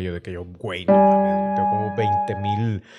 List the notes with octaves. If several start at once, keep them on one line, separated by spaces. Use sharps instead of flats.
G3 G#5